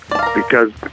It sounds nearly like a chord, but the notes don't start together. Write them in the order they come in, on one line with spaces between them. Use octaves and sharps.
D5 A5 F5 A#5 A#4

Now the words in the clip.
because